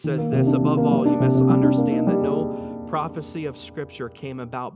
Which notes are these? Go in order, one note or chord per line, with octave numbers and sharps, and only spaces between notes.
D#3
A#3
C3
D4
D#3
A#3
G3
D4
C3
C3
G3
D4
A#3
D#4
G3
G#4